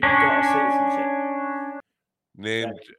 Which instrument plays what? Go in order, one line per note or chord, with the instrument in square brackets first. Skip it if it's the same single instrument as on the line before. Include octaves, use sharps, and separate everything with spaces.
[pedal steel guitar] C#4 D4